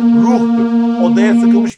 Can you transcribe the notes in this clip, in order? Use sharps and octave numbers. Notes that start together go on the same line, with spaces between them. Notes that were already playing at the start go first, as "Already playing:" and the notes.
Already playing: A#3
A#3